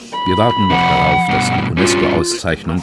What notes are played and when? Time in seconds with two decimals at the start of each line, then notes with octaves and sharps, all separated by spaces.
0.13 B5
0.70 F2 C3 F#5
1.28 G2 B2
1.77 G2 C#4 F4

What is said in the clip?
Wir warten noch darauf, dass die UNESCO-Auszeichnung